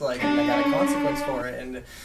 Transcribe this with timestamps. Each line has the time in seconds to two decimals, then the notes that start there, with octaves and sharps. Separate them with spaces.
0.19 D4
0.52 C#4
0.86 D4